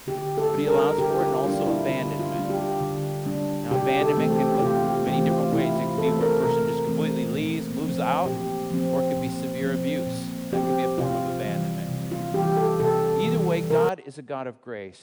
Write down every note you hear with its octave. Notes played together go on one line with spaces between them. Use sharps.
D3 G4
A4
G3 D4
A#4
D3 G4
F4
G3 D4 F4
E4
D3 F4
F4
G3 D4
G4
D3
G3 D4
C3 G4
A4
E3 A3 C4
G4
G4
C3 F4
G4
E3 A3 C4 G4
F4
C3 E4
F4
E3 A3 C4 A4
A#4
C3 A#4
E3 A3 C4
A#2
F3 C4
A#2 G4
F3 C4
A#2
F3 C4
A#2
F3 C4 G4
C3 F4
E3 G3
C3
F4
E3 G3 G4
A4
C3 A4
E3 G3
C3 A#4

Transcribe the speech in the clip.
but he allows for it, and also abandonment. Now, abandonment can look many different ways. It could be where a person just completely leaves, moves out, or it could be severe abuse. That can be a form of abandonment. Either way, God is a God of grace.